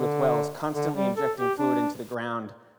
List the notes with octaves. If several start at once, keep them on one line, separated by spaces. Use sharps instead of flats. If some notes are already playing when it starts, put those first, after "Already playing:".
Already playing: D3
D3
G3
A4
G4
D4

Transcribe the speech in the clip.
with wells, constantly injecting fluid into the ground,